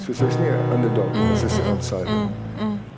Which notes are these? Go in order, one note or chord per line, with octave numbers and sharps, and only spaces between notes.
B2 D#3
F2 B2
A1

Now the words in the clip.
So sy's nie underdog nie, mm, sy's 'n outsider. Mm, mm.